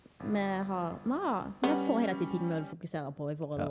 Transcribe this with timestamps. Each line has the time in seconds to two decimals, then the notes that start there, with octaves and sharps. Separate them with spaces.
0.20 G1
1.64 G3 B3 C#4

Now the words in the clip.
vi, har, vi, har, vi får hele tiden ting vi vil fokusere på i forholdet